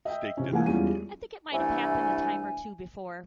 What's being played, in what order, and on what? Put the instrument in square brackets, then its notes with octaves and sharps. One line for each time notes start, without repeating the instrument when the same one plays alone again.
[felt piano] D#5 E5 G5
C3 C#4
E3 G#3 A#3 F#5 G#5
E2 F3 G3 G#3 C#4 D#7
[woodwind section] C2 E3 A3 D4 G#5